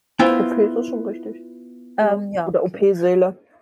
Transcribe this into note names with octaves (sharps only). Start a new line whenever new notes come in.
B3 E4 F4 C5 G5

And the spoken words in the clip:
OPs ist schon richtig. Ähm, ja. Oder OP-Säle.